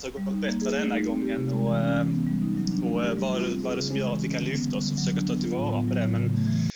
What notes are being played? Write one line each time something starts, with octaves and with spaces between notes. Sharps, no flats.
G3
D#4
A#3
G#4
A3
D#4
C4
G4
C3
G#3
E3
C#4
E3
B3
G3
D#4
F#3
D4
A3
G4
G3
F4
C4
G#4
C#3
G#3
E3
C#4
D3
B3
G3
D3
F#3
D4
B3
F4
A2
B3
F#3
A2
C#3
A3
E3